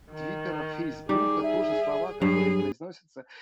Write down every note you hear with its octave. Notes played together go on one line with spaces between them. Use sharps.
D#3
G3 D#4 G#4 D6
E5
G2 F#3 G#4 C7